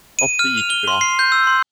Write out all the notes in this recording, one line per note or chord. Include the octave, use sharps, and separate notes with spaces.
D#7
F6
F7
G7
C6
C7
G6
E6
C6